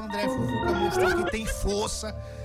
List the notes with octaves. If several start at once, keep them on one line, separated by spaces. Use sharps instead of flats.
A#5
C4
A#2
A#5
F4
G#5
F#4
F4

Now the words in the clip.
O André Fufuca mostrou que tem força.